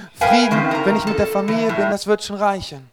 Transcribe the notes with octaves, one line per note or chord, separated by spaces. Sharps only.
A#4 B4 F5 G5 G#5
D#3 E3 C4 C#4
A#4 A#5
A4
E3
A2